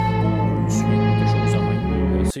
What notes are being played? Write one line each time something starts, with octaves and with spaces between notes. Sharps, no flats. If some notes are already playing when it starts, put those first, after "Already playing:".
Already playing: A1 A2 F3 A4
G#4
D2 C#3 F#3